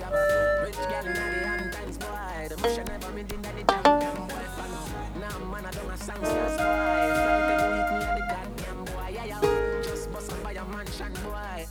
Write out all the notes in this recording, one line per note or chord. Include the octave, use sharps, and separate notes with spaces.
D5 E6
C#5 A#5 F#6
F4 G#6
A#3
G4
D4
A#2 A3 D#4
D#4 F5
G#4 A#4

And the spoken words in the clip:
Have a rich gal in the Hamptons boy. The bush never made in the champion boy. Fan now man, I don't a songsters boy. Fly every week me and the goddamn boy. Yeah, yeah. Just bust up by a mansion boy.